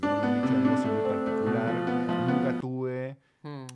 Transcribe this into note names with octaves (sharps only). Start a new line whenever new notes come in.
D4
B3
C3
D4
A3
C4
A3
B2
F3
B3
F3
B3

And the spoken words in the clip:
como en un nicho de negocio muy particular. Nunca tuve, Mm.